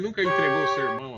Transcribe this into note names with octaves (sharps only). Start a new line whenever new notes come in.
G4 C#5